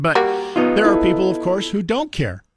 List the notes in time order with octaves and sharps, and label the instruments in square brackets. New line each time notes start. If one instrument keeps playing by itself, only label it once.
[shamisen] G3 A#3 F#4
[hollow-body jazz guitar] B3 D#4 F4
[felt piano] E4 A4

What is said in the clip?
But there are people, of course, who don't care.